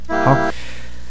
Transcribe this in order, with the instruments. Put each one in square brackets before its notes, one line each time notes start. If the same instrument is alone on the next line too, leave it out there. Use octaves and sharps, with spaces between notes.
[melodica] G3 A#3 E4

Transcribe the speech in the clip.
好，